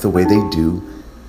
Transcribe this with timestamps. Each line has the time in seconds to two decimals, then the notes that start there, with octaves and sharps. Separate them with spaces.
0.15 C#4
0.25 D#4
0.35 G4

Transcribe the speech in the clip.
the way they do